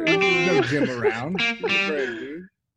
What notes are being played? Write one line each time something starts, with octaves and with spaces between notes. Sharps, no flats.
D4
C4
A#3
G3